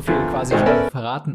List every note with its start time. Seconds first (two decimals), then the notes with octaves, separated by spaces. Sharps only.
0.08 E2 D3 F3
0.51 A1 G#2 D#3 C5
0.66 B3 C#4 A4 A#4 D5 E5